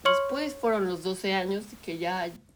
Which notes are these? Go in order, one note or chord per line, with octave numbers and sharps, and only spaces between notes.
C#5 C6 C#6 F6 C#7 F#7